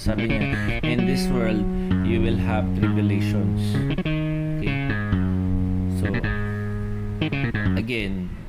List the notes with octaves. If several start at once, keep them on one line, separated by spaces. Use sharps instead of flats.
G#2
A#2
C#3
C#3
G#2
A#2
D#3
F#3
F#2
G#2
C#3
D#3
F#3
D#3
C#3
G#2
F#2
G#2
A#2
G#2
D#3
C#3
A#2
G#2
F#2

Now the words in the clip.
Sabi niya, in this world, you will have tribulations. Okay? So, again,